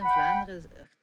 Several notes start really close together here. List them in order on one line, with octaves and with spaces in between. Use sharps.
B5 F#5 G5